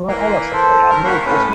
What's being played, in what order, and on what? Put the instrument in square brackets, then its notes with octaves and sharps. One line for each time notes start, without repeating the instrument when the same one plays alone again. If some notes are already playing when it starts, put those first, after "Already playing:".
[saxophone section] E3 A#3 [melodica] A#5
[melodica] A4 C5
[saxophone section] G2 A#4
[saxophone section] D#3 G3 A#3 [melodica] F#5 B5 C#6
[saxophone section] A2 [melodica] C#4 B4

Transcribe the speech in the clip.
and all that stuff's very admirable. Of course, it